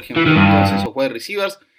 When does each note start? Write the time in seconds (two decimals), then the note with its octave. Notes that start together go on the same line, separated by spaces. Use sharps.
0.16 E3
0.26 D#3
0.36 G2